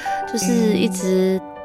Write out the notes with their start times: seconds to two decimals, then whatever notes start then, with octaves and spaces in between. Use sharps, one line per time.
0.06 G5
0.42 F#3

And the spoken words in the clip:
就是一直，